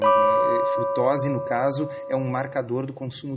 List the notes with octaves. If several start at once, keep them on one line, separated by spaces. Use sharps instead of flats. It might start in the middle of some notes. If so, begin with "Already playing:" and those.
C#5 B5 D6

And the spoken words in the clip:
uma, é, frutose, no caso, é um marcador do consumo